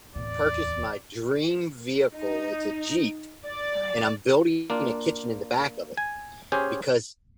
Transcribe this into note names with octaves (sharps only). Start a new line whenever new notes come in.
D1 E2 D5
D#4
D5
A#3 D4 F4
G#5
C#4 G4 G#4 C5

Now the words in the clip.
purchased my dream vehicle. It's a Jeep, Nice. and I'm building a kitchen in the back of it because